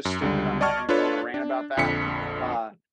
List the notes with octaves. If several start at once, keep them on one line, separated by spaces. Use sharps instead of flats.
F#2
C#2 D3 G3
D5 D#5 A5 C#6 F6 G#6
D4 F4 A4 B4 C#5
D4
A#1 F2 D3 B5 B6 C#7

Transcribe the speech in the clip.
stupid. I'm not going to go on a rant about that. Uh,